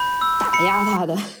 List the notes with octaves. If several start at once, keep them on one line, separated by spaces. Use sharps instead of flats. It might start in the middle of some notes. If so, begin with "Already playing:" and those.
Already playing: B5 G6
E6
B5 C#7